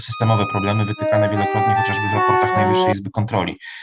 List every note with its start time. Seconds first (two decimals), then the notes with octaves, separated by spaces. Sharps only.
0.12 D#6
0.99 D#4
1.36 G4
1.76 A5
2.15 F#4
2.53 F#3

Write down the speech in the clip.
systemowe problemy wytykane wielokrotnie chociażby w raportach Najwyższej Izby Kontroli,